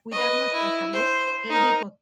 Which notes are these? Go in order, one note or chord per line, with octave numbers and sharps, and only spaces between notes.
B4 D#5
E4
C5
D#4 A#4